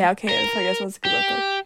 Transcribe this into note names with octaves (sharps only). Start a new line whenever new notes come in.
A#4
G4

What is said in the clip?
Ja, okay, vergesst, was ich gesagt habe.